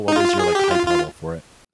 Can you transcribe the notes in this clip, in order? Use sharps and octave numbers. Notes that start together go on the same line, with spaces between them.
D#4
F4
G#4
G4
F4
F4